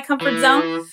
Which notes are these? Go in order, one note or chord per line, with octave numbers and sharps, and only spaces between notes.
E3